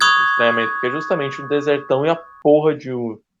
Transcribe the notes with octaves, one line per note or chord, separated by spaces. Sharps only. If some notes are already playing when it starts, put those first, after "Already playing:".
B5 C#6 D#6 F6 F#6 G#6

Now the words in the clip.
estranhamento, porque é justamente um desertão e a porra de um,